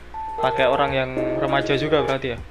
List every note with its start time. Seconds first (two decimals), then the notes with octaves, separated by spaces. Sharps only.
0.14 A5
0.38 A#4 A5
1.17 D#4 E4 F#4 G#4 C#5 D#5
1.98 G#4 A#4 G#5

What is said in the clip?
pakai orang yang remaja juga berarti ya?